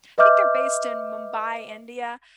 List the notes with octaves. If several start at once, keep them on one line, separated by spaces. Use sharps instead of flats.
B4 D#5 E5 D6 F6 G6